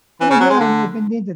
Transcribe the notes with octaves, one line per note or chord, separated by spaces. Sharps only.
E3
C#3
F#3
G#3
D3